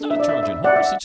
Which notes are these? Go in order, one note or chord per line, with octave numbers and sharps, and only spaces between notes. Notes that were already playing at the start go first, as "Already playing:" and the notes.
Already playing: D4 A4
E5
D5
E5
E5
D5 F#5
E5